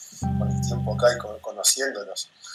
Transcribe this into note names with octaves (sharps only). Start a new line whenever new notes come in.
E2 C3 F3 G3 G5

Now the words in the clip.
con el tiempo acá y conociéndonos.